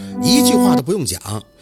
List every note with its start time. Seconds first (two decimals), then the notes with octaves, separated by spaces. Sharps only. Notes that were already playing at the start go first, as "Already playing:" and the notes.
Already playing: G2
0.13 B3